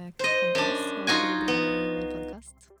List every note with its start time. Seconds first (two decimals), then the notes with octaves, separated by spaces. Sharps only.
0.19 C5 D#5
0.55 F#2 D4
1.07 D#4 F4 F#4 G#5
1.48 B3